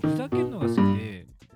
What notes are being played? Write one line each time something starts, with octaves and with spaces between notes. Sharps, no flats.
D#3
B2
A#2
G2